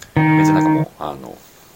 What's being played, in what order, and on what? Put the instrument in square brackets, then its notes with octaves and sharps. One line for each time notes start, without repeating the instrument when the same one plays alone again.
[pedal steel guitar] D#3